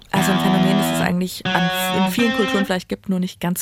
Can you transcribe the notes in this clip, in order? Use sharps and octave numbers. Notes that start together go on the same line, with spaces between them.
E2
F#3
C4